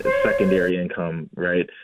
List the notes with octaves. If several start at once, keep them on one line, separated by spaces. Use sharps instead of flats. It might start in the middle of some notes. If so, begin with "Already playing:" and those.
C5
C#5
C5
C#5
C5
C#5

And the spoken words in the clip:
secondary income, right?